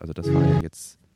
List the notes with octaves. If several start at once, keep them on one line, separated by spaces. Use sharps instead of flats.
F#2 C#3 E3 G#4